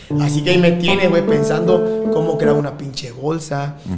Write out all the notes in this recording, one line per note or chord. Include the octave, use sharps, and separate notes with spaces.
D3
F3
G3
A3
A3
A3
A3